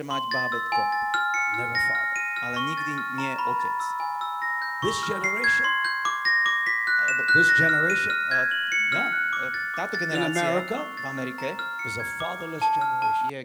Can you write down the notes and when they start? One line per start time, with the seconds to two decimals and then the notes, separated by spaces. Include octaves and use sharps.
0.11 C6
0.31 A6
0.52 E6
0.72 G#5
0.92 A6
1.14 F6
1.34 C#7
1.54 F6
1.75 A#6
1.95 F6
2.16 D#7
2.36 F6
2.56 C#6
2.78 A6
2.98 F6
3.18 A#5
3.39 B5
3.60 A6
3.80 E6
4.00 G#5
4.21 E6
4.42 A#6
4.62 G6
4.82 C#6
5.03 F6
5.24 C7
5.44 G#6
5.64 C6
5.85 G6
6.05 D6
6.25 A#6
6.46 D6
6.66 B6
6.87 F#6
7.08 E7
7.28 F#6
7.49 A#6
7.69 F6
7.90 D#7
8.10 F6
8.31 G#6
8.51 F#7
8.72 C#7
8.92 F6
9.12 F#6
9.33 D6
9.54 A6
9.74 D6
9.95 A6
10.15 F7
10.35 C7
10.56 E6
10.77 C#6
10.97 A6
11.17 F6
11.38 A#5
11.59 F6
11.79 C#7
12.00 G#6
12.20 D6
12.40 D6
12.62 A5
12.82 F6
13.02 A5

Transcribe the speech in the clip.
mať bábetko, but never father. ale nikdy nie otec. This generation, this generation, e, yeah, táto generácia America? v Amerike is a fatherless generation. je